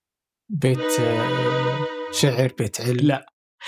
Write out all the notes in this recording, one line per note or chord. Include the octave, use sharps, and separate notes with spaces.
D#4 B4